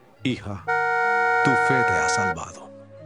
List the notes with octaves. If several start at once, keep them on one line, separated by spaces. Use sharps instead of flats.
A#4 F#5